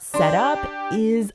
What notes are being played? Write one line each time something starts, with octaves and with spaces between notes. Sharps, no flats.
D4 G4 D5 C6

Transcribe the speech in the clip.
setup is